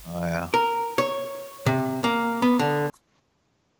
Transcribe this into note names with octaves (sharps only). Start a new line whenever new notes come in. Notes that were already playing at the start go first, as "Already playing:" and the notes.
A#4
C#5
C3
A#3
B3
D3